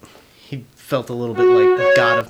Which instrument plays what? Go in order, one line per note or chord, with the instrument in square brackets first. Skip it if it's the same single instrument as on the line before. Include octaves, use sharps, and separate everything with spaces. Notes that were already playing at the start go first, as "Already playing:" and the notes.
[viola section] F#4
C#5